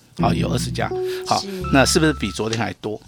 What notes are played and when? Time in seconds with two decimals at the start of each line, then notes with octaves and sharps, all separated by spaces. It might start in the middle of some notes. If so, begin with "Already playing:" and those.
0.19 C2 B2 E3 F3
0.91 F#4
1.61 C#2 E6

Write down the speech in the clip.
好，有二十家，好，那是不是比昨天还多？